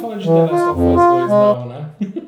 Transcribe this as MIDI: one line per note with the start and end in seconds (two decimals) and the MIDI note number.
0.25 0.44 52
0.51 0.70 65
0.73 0.94 41
0.95 1.25 65
1.27 1.51 56